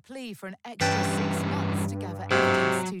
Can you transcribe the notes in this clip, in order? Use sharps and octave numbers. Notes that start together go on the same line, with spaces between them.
G2 E3 G3 C#4 B4 G5 A5
G#2 C3 F#3